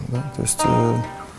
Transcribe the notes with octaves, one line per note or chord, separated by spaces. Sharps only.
G3
C4 D#4
G3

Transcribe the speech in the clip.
Да? То есть э,